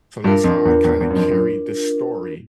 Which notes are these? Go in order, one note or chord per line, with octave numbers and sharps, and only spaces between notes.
G2 D4 F4 A#4
F2
E2
E2
E2
F#2
F2
F#2